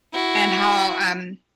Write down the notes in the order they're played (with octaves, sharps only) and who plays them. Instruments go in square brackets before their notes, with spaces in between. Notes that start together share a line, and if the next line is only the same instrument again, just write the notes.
[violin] E4 F#4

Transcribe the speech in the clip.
and how um,